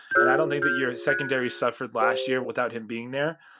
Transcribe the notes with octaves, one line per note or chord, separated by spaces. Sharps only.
G6
F4 G#4 C#5 E6 F#6
F6 G6
F#6 G#6
G4 C5